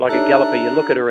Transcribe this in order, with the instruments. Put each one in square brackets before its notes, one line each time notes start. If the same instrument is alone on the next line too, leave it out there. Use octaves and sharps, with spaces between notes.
[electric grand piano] D4 A4 [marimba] D#4 G4 C#5 [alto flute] E5 [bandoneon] A#5 F#6